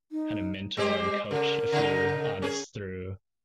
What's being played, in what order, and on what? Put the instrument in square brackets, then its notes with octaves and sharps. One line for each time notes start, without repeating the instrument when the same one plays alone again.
[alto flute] D#4
[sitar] G3 G4 C5 [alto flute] G#3
[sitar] C#3 [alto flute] A#4
[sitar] C#3 D#4
C#4 G#4